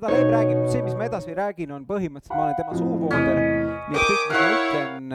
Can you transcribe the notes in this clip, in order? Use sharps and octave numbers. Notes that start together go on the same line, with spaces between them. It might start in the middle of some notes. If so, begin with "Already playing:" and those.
B2 D#4 C#5
F5 F#5 B5
F2 A2
E2 A2 C3 C#4 D#5
A#4 G5 D6 D#6
E4 C#5 F5 F#5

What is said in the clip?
Taleb räägib, nüüd see, mis ma edasi räägin, on põhimõtteliselt, ma olen tema suuvooder, nii et kõik, mis ma ütlen